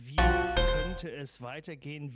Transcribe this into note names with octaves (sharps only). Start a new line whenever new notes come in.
B1 F3 C4 F#4
E1 C5